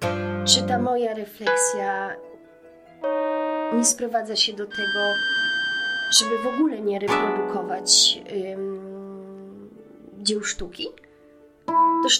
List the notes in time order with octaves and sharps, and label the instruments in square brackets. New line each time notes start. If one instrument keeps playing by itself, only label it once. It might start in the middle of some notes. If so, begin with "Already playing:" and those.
[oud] G2 F3 D4
[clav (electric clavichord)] B4 G#5
[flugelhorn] D#4 [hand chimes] C#5
[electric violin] G6
C#5
[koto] F#3 G#3 B3 D4 D5 E5
[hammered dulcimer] E4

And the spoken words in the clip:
Czy ta moja refleksja nie sprowadza się do tego, żeby w ogóle nie reprodukować ym, dzieł sztuki, to z